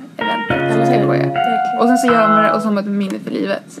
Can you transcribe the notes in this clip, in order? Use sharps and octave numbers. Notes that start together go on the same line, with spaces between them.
A#4
C#3 F4 D#5 F6 F#6
F5 F#5
E3 C6 E6 F#6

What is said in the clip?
eventet Eller som ska ske. Och sen så gör man det och så har man ett minne för livet.